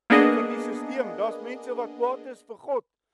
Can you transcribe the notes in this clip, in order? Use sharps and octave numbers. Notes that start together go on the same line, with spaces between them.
A#3 B3 D4 G#4 D#5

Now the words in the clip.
vir die stelsel. Daar's mense wat kwaad is vir God.